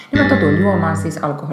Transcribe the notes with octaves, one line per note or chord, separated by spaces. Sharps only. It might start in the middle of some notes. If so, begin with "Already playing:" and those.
G2